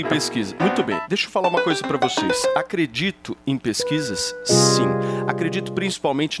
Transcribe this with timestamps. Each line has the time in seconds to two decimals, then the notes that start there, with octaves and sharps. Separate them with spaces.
0.03 B2 A#3 E4 G#4
0.60 A#1 B3 C4 F#4 D5 G5
0.91 E5 A5 B5
1.44 A5
1.57 B4
1.70 G4
1.84 C4
2.02 F#5
2.17 D#4
2.29 B4
2.44 C5
3.80 B4
4.49 C3 G3 F4 G#4 D#5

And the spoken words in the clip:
em tá. pesquisa. Muito bem, deixa eu falar uma coisa para vocês. Acredito em pesquisas? Sim. Acredito principalmente